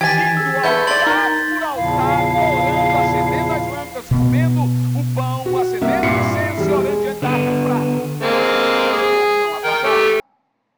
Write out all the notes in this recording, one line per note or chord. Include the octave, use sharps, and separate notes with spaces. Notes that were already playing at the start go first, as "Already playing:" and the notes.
D#3 E3 G4 G#5 G#6 A6 B6
G#4 E6
D3 A3 B3 G6 G7
D3 D5 C6 A6 F#7
D#4 A#4
E2 A#2 C#3 F3 E4 F5
B2 B3
F#4
C2 A#3 E5 F#5
G2 A#2 E4 C7 C#7
E4
E1 G3
G#3
D3 B3
G#3 A#3 C4
G#4
A#4 G5
A3 G4